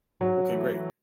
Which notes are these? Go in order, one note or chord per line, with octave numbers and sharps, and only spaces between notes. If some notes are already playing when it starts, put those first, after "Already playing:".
G#2 F#3
E3 A3